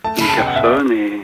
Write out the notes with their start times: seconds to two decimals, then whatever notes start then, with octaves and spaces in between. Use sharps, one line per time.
0.04 A3 A5
0.21 C#3 B5
0.29 A5
0.38 B2 G5
0.47 F#5
0.56 B2 E5
0.64 D5